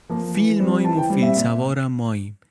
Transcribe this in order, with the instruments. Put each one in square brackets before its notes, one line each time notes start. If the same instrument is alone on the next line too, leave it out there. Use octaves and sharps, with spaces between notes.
[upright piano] F3 A#3
E3
G3 C4
E3 A5
G5
G3 C4
E5
A#2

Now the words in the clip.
فیل ماییم و فیل سوارم ماییم.